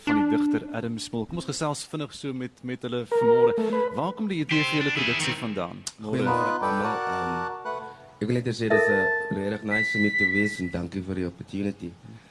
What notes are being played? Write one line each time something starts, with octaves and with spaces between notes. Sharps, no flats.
D4
A#4
A3
B4
G4 C5
D4
E4 G#4
D#3 C4
B3 D#4 F4 B4 F#6
A4 B4 D5 G5
F#4 A#4 D5 A5 F#6
A3 B4 F#5 F#6
A4 A#4 E5 A5
B6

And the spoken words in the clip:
van die digter Adam Smol. Kom ons gesels vinnig so met met hulle vanmôre. Waar kom die idee vir julle produksie vandaan? Goeiemôre almal. Ehm um, Ik wil net zeggen, het is nice erg nice om hier te wezen. Dank u voor de opportunity.